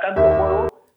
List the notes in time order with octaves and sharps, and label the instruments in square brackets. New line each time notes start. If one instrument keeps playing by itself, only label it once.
[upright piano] D#2 E5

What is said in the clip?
tanto juego